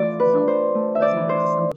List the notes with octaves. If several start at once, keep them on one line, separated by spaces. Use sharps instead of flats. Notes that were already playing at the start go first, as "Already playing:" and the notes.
Already playing: E3 A3 F4 D5
B4
D4
C5
A3
E5
D5
E3
C5